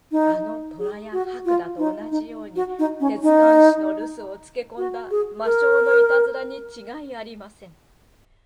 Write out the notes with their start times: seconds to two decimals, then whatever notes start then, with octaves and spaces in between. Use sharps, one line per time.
0.12 D#4
0.79 G#4
1.12 F#4
1.45 F4
1.78 D#4
2.11 D#4
2.56 F#4
2.79 D#4
3.00 C#4
3.23 D#4
4.77 F#4
5.11 G#4
5.45 A#4